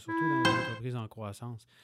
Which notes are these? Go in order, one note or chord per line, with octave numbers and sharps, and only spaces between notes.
E4
C5